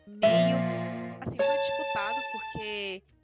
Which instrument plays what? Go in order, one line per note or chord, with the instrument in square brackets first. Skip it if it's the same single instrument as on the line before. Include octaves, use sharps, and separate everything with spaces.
[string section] A#2 F3 [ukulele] E5
[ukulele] C#5 [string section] A5